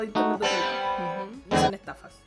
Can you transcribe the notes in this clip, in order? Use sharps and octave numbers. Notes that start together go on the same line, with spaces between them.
A3 D#4 F#4
G3 B3 C4 A5
E2 D3 G#3 B3 C4 G#4